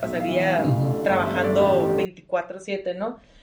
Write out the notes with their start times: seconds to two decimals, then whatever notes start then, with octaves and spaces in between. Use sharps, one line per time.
0.02 B1 E5
0.20 F5
0.29 E3
0.56 A1 F5
0.82 D3
1.07 G1 F5
1.26 E5
1.35 D3
1.44 D5
1.60 A1 G4
1.88 D3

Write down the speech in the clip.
pasaría trabajando 24/7, ¿no?